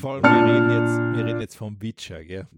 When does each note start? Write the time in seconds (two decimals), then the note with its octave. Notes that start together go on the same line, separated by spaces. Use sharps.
0.23 A#2 D4 A5 F6 C#7